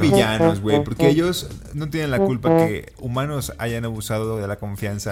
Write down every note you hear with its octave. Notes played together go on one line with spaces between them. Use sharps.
G3
E3
D3
E3
G3
E3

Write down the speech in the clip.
villanos, güey, porque ellos no tienen la culpa que humanos hayan abusado de la confianza.